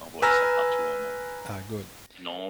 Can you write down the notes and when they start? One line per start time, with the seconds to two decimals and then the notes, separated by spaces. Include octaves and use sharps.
0.22 B4 G#5 A#5 E6 F6 A#6